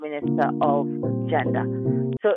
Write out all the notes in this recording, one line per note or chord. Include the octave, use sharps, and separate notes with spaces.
D3 A#3 F4
D3 A#3 F4
A#2 G3 C4 G4 C5
A#2 G3 C4 G4 C5
C3 A#3 G4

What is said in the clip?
Minister of Gender. So